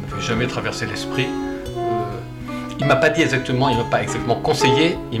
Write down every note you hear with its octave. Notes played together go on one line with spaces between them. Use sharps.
F3 G4 A4
F#3
C#4 F#4
F4
D4
E5
A5
D#4 G4
E4 G#4 A5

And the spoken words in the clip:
m'avait jamais traversé l'esprit. Il m'a pas dit exactement, il m'a pas exactement conseillé, il